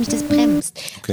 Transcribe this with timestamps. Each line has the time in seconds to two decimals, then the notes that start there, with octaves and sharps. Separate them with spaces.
0.07 D4
0.30 D4